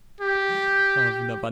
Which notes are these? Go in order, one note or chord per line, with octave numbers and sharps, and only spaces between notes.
G4